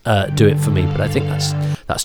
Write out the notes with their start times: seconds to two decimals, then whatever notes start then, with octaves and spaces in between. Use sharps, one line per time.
0.19 G2 D3 G5
0.48 A4
0.75 F5
1.32 G2 D3 G5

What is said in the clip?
uh, do it for me. But I think that's that's